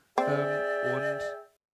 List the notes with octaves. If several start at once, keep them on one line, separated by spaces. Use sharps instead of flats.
C4 G#4 D5 E5 G5